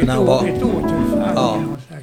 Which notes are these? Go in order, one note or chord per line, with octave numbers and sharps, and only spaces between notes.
B4
B1 D5
B1 F#4
E1
D2
A1 E4
A1 B3
D2 D4
D2
B1 E4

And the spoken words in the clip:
ett, när han var, ett återfall Ja.